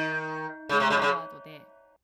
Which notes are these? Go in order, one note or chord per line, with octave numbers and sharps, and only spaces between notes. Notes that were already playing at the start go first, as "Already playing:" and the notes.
Already playing: D#3
C#3
C3
C#3
C3
C#3